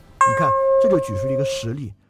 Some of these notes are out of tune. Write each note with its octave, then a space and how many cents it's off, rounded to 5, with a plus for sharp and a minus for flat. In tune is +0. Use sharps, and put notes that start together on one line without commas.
C5 +45